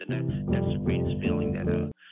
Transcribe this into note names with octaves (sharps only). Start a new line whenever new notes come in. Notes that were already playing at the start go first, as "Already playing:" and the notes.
C3 E3
G1
F2 C3 G3
G1
F2 C3 G3
G1
F2 D3 A3
G1
F2 D3 A3